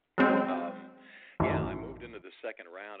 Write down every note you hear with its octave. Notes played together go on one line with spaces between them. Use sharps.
F#3 G#3 C4
A1 F#2 D#3